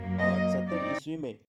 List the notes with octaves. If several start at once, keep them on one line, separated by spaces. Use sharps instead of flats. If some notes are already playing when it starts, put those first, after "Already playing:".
Already playing: F#2 F#3 A#3
D#5
C4 D#4 D5